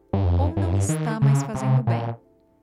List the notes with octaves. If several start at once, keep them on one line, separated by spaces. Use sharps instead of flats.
G2
F2
G2
F2
G2
D#3
C#3
C3
A#2